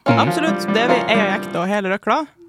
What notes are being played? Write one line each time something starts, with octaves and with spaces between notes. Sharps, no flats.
C#4 F4 A#4 C#5
F3
G3
G3
E3
F3 C#4 F4 A#4 C#5
G3